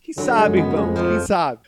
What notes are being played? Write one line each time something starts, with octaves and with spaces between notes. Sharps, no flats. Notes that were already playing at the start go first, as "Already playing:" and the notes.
D3 F#3
G#3
F#2
B3
A#3
F2 G#3
F3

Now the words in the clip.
Quem sabe, irmãos? Quem sabe?